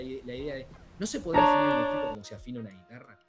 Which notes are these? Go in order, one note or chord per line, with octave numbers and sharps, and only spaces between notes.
D4 C#5 A5 A#5